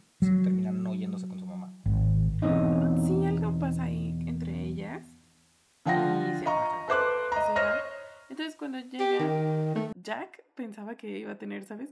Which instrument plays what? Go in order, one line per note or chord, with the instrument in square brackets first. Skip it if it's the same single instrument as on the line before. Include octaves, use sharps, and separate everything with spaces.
[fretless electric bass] F#3
G#1
[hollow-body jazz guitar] E2 B2 E3 C4 C#4 D#4
[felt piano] D3 F3 F4 F#5 G5 A#6
D#5 F5 A#5 C#6
A4 B4 C5 D6 F#6
D#5 A#5
C5 C#5 D#5 F6 A#6
[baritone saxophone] G4
D#3
A3